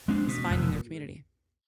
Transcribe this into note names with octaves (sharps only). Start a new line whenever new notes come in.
G#3 C4 D4
B2
F1 D#2